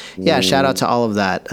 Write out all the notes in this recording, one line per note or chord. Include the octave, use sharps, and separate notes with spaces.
F#2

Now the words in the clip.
yeah, shout out to all of that.